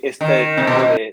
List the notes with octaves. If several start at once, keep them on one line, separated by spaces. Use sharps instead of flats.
D#3
C3
B2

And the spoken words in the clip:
este tipo de